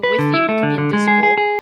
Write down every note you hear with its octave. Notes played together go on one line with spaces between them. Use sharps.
B4
D3
E4
A3
D3
D3
G#3
G#4
G#4
G#4